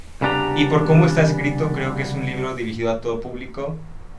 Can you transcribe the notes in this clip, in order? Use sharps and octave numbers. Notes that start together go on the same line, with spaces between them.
C2 C#3 B3 D4 G4 A#5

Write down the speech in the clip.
Y por cómo está escrito, creo que es un libro dirigido a todo público,